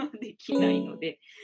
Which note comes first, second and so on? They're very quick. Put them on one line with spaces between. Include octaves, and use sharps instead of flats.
C#4 B4 F#3 A3